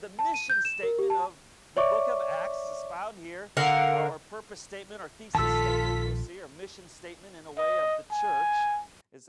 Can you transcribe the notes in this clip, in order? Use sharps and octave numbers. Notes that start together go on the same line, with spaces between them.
A5
D#7
G6
E7
A#4
G4
A5
C#5 D5 E5 C#6 D6
D3 A#4 F5 F#5
A#1 D#3 F4 A4 A5 E6 B6
D#5
G#5